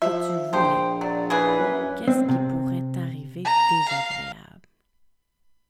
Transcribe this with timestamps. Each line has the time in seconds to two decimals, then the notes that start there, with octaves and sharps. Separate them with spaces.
0.02 F3 E5
0.53 A#1 F3 C5 G5
1.01 F#3 D5
1.30 C#3 E3 G#4 B4
1.59 F#2
2.08 C4
2.28 C3
3.45 A#5
3.88 F5